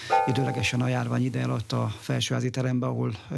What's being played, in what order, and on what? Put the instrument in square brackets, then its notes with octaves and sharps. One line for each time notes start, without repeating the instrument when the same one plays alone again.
[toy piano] A4 B4 C5 D#5 G5 A5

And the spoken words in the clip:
időlegesen a járvány ide alatt a felsőházi terembe, ahol